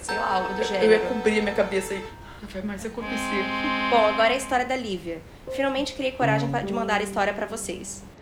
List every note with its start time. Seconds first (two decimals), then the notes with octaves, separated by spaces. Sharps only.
0.09 B3 A4 A#5 G6
3.01 G#3 C4
5.47 C5
6.21 C#3
6.63 G3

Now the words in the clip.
sei lá, algo do Eu- gênero. Eu ia cobrir a minha cabeça e não vai mais acontecer. Bom, agora é a história da Lívia. Finalmente criei coragem de mandar a história pra vocês.